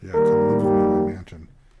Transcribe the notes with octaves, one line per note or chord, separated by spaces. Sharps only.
D#2 D#3 G3 A#3 A#4
G4